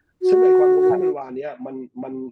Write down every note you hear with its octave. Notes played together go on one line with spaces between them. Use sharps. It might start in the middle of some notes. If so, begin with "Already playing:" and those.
F#4